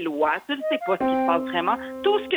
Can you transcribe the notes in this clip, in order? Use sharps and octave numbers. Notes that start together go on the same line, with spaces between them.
D#5
F5
C4 G5